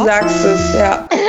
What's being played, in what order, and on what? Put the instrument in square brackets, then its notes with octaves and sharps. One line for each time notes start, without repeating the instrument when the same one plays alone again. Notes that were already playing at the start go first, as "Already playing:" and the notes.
[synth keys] F3 E7 [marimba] E4 [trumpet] E5
[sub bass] D#2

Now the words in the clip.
Du sagst es, ja.